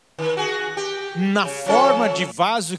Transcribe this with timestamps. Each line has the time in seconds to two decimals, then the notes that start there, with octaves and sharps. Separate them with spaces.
0.19 D#3
0.37 F#4 G#4
0.77 G4
1.45 C#3
1.66 F3 C#4 A4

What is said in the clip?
Na forma de vaso